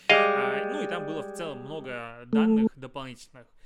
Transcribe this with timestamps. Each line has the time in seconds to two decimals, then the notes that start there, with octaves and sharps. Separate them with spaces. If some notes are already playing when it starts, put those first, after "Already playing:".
0.09 G3 G#3 D#5 F5
2.33 A3